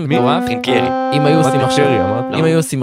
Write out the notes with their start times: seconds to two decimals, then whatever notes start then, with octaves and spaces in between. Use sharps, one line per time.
0.11 B2 B3
0.66 B2 C4
1.21 C3 F3
1.76 C3 F3
2.31 C3 F3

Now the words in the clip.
מי? מטורף, טרינקיירי. אם. לא. אם היו עושים